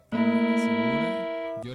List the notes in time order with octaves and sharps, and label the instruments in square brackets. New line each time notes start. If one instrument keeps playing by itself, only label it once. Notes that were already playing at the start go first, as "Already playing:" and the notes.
[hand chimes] A3 A#3 [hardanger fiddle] E4 A#4